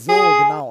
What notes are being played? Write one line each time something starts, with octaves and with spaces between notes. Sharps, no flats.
G#4